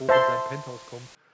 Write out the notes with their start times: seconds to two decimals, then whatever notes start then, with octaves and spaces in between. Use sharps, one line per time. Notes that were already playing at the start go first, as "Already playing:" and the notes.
0.09 C5 E5 A5 C6